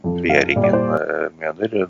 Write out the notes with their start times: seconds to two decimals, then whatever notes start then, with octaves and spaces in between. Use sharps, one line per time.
0.04 F2 F3
0.30 F5
0.56 A#2 G3
0.63 D5
0.73 C5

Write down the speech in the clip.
regjeringen eh, mener.